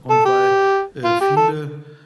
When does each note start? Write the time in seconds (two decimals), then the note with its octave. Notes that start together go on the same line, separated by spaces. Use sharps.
0.10 A4
0.25 G4
1.05 F4
1.21 G4
1.36 A4